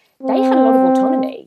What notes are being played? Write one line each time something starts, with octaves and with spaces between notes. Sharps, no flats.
C4